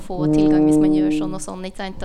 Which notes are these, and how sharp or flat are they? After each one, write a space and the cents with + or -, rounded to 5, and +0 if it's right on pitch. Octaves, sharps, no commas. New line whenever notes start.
D#3 -35